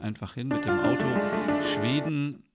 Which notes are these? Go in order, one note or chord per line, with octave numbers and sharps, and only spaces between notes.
D4
F4
D4
A3
G#3
A3
D4
D4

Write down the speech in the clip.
einfach hin mit dem Auto. Schweden